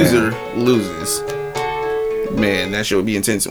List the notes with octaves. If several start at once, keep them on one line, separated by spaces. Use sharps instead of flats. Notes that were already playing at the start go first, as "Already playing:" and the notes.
Already playing: B3 G#4
F#3 B4
F#4 A4
F#3
F#4
E4 G#4
D3
D3
D3 F#4 A4
E4
A3
C#5
D4 G#4 B4
G#4